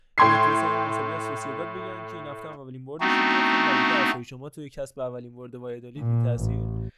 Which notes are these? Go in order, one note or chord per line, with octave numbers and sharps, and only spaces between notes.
A2 G5 C6 G#6 C7
A3 B3 C4 D4 D#4 F#4
A#2
A1